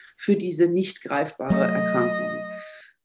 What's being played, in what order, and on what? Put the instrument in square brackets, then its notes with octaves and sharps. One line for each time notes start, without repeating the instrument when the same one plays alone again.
[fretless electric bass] F#3 A3 [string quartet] D#5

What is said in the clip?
für diese nicht greifbare Erkrankung.